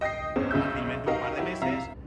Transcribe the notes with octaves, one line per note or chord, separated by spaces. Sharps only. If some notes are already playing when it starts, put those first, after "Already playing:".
D#5 G5 D#6 A#6 C7
E2 G#2 G#3 C4 C#4
B1 C#3 E5 E6 G6
D#4 F#4 G4 A#4 D#5 F5
F#3 E4 F#4 G4
C3 E5 F5 A#5